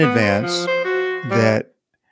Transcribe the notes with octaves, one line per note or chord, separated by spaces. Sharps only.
B3
C5
F3
C5
F#4
G3